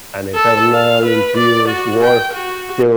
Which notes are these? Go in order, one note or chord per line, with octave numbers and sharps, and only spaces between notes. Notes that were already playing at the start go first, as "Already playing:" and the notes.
A4
F5
B4
D5
F#4
G5
F#4